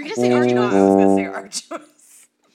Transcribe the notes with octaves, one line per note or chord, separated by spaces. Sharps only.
B2
G2